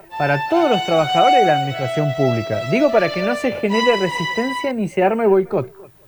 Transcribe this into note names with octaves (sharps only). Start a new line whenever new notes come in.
A5
F#5
E5
E5
E5
D5
B5
B5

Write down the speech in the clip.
para todos los trabajadores de la administración pública? Digo, para que no se genere resistencia ni se arme boicot.